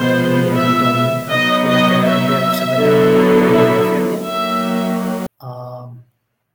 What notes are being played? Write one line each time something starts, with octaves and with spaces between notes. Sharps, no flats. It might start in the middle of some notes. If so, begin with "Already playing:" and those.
Already playing: F3 G#3 B3 C5
E5
F#3 B3 D#4 D#5
D#5
E5
D3 F#3 B3 E4
E5
D#3 F#3 A#3 E5